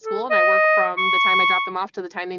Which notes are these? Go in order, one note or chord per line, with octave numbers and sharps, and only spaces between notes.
A4
D#5
C#6